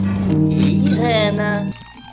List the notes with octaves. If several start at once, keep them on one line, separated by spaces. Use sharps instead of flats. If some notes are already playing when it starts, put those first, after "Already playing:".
Already playing: G2
D#3 G3
G2
D#3 G3